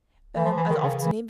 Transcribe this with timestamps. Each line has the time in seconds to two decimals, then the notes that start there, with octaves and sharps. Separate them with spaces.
0.37 E3
0.45 F3
0.57 E3
0.70 D#3
0.83 C#3
0.96 E3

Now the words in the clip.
ähm, also aufzunehmen.